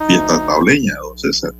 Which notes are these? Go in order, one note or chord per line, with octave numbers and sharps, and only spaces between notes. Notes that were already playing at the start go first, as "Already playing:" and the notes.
Already playing: D#4
D2
D2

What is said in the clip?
fiesta tableña, don César.